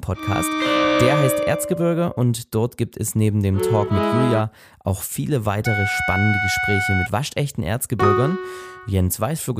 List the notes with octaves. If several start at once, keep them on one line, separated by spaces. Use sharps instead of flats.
D#4 D6
C5 D5
F#3 A4
G#3 E4
F#5
F#4 D#6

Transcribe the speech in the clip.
Podcast. Der heißt Erzgebirge und dort gibt es neben dem Talk mit Julia auch viele weitere spannende Gespräche mit waschechten Erzgebirgern. Jens Weißflug